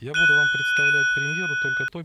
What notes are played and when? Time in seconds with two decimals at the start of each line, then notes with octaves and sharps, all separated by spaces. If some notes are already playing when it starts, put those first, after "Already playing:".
0.14 F#6 D#7 G7
0.77 D#7